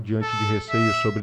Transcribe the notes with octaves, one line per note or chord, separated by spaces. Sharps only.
A4
E5